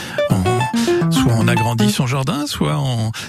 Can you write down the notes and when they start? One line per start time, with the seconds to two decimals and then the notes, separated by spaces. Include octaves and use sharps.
0.18 D5
0.30 F#2
0.46 F#4
0.60 A5
0.74 A#3
0.87 F4
1.01 E3
1.16 C4
1.29 A#2
1.41 F3
1.57 A5
1.80 G#3